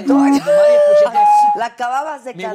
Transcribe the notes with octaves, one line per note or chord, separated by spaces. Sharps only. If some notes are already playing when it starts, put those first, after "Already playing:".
C#4
D5
G#5